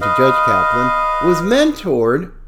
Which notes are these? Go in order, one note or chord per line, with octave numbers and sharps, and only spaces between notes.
B4 D#5 F5